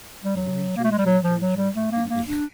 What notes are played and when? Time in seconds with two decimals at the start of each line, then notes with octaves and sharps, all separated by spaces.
0.24 G3
0.36 F#3
0.76 A#3
0.84 A3
0.91 G#3
0.98 G3
1.05 F#3
1.23 F3
1.41 F#3
1.57 G3
1.75 A3
1.91 A#3
2.09 A#3
2.27 D4